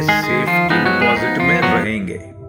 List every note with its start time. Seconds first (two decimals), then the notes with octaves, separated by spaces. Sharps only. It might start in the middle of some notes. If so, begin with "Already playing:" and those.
Already playing: D#3
0.09 G#3 G#4
0.23 G#3 G#4
0.47 F3 F4
0.70 F3 G#3 B3 D#4
0.86 F#3 F#4
1.01 G#3 G#4
1.16 D#4
1.39 F3 F4
1.62 F3 F#3 B3 F#4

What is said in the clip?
सेफ्टी डिपॉजिट में रहेंगे।